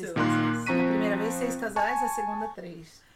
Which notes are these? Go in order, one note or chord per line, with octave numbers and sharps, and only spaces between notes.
A#2 D#3 A#3 A#4 C6 F#6
F3 C4 A#5 C#6 B6 D#7
G#5 A5 C#6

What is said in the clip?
Seis casais. A primeira vez, seis casais, a segunda, três.